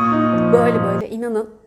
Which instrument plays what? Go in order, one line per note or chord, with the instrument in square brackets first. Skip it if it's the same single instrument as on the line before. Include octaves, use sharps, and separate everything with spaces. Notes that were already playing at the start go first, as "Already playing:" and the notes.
Already playing: [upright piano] A#2 [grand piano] C#6 D#6
[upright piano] D#4
F3
A#2
A#2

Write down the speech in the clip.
Böyle böyle inanın